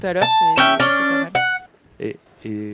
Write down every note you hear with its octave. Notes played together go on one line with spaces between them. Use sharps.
A5
C#4 E5 G5
C#4 D4
F#5